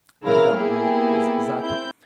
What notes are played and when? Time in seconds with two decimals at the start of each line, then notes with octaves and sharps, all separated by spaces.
0.22 C#3 E3 E4 A#4 F5 F6
0.54 A#3 B3 E4 G4 G#4
1.60 C4 E4 G6